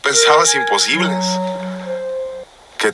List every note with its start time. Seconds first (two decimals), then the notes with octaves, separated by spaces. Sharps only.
0.14 A#4
0.47 G#5
0.90 F#3
1.83 C5